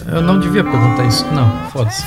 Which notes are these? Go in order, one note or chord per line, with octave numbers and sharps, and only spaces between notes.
D3
C4
E2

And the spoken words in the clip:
Eu não devia perguntar isso. Não, foda-se.